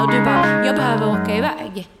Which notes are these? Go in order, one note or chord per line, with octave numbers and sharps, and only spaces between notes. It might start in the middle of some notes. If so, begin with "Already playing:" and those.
Already playing: C#3
G#3 D#4
C#4
F4
G#3 D#4
C#2
F#2